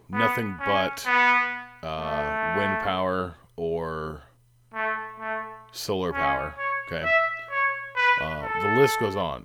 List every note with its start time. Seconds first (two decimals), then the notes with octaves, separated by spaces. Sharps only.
0.13 B3
0.60 C#4
1.06 B3
1.98 A3
4.74 A3
5.20 A3
6.13 C#4
6.58 C#5
7.04 E5
7.50 C#5
7.96 B4
8.42 A4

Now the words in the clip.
nothing but uh, wind power or solar power. Okay. Uh, the list goes on.